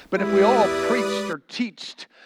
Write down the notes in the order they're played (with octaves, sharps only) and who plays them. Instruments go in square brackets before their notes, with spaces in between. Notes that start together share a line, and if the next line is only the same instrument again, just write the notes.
[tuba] G#3 [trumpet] E4 [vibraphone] G4 [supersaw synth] B4 D5 D#6
[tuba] E2
G#3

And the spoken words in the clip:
But if we all preached or teached,